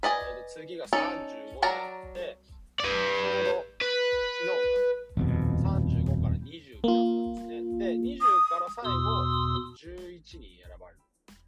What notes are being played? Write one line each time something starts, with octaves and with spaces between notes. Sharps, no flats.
B4 D5 D#5 G#5
C#4 D#4 A4 D5
F#3 A#4 D5 A5 A#5
B4 D5
B4
D#1 F2 B2
A#3 F4
D#6
E2 B2 C6 D#6 E6